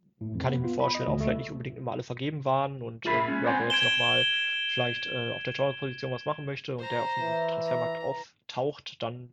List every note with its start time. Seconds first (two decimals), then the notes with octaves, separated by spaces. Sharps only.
0.21 A2
0.35 F2
0.50 B3
0.64 F4
0.80 B5
0.95 D#5
1.07 D2
1.20 A3
3.05 C#2 F4 G#4 A#4 E5 B5
3.28 G#3 A#3 C#4
3.44 B3 C4 C5 F#5 G#5
3.70 G#6 D7 E7 G7
6.78 C5 A#5
7.19 E3
7.65 A#5